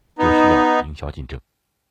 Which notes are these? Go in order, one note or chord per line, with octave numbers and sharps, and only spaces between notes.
B3 D#4